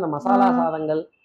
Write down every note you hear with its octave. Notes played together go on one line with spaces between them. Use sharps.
B3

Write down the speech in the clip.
இந்த மசாலா சாதங்கள்